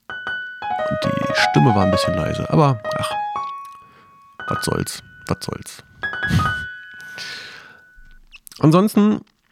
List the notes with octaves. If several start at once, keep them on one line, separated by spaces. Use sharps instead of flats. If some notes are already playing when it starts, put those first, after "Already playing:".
F#6
F#6
G#5
F#5
D#5
C#5
C#5
D#5
G#5
F#5
G#5
F#5
D#5
C#5
D#5
D#5
G#5
C#6
F#6
D#6
F#6
G#6
F#6
G#6
D#6
F#6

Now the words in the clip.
Und die Stimme war ein bisschen leise, aber ach, was soll's, was soll's. Ansonsten,